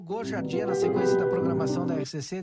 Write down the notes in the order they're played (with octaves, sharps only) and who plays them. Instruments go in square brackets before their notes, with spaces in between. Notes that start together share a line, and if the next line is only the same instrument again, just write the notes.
[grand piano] G3
C2
B2
B3 F4
G3 G4
C2 F4 G#4
B2 G4 B4
B3
G3
C2
C3
D4
G3